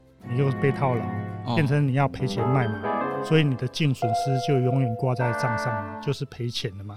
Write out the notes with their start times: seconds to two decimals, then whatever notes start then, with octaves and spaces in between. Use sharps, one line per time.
0.21 G#2 B2 F3 F#4
2.01 F2
2.19 G2
2.37 G3 A3 G#4 A4
2.62 G6
2.83 G#3 B3 E4 G#4 D5
3.01 C#3 C5
4.02 B4 F5
5.19 A3 D4 A5 A#5 G6